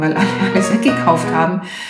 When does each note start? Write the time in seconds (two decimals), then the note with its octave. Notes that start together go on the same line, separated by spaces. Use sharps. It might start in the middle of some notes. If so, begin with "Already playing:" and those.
0.16 B2 A#4
0.29 B4
0.40 A#4
0.52 A#3 D#5
0.64 C#5
0.88 B2 D#5
1.24 G#3 B3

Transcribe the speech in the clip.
weil alle alles weggekauft haben